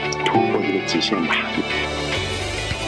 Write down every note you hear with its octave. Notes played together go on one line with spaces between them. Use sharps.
A5
A2 G3 F4 G5
D6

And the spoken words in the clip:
突破这个极限吧。